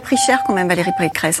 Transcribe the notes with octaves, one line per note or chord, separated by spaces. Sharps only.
G5
A#5
G5